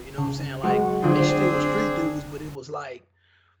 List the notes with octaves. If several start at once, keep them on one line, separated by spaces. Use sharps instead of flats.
C#3
F#3 G#3 F#4
D3 F3 C4 D4 F4 G#4